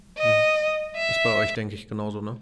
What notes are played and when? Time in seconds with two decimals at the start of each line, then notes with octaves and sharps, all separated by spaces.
0.18 D#5
0.97 E5